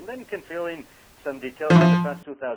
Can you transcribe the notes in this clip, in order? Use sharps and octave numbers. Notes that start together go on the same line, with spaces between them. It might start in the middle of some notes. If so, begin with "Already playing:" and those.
F3
E3
F3